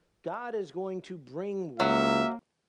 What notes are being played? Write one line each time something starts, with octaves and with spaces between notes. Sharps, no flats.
C#2 F#3 A#3 E5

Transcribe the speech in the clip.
God is going to bring water.